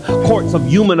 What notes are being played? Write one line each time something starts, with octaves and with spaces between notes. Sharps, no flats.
A1 B4
E3
A2